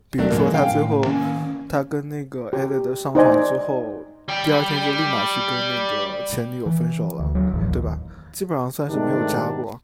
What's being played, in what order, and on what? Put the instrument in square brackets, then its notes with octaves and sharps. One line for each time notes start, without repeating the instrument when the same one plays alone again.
[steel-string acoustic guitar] D#2 D#3 F#3 A3 D4 A#4
G#2 B2 F#3 G#3 A#3
C#4 F5 G5
A2
D#3 A#3 C#4
[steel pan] G4
D#4 C5 D5 G#5
[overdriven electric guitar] G3 G5
[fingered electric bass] E3
D2
D#2 F#3
E1 A1 E2
D#2
[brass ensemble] G#2 C3 D#3 G3 A3 D4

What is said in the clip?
比如说他最后他跟那个艾丽的上床之后，第二天就立马去跟那个前女友分手了，对吧？基本上算是没有渣过。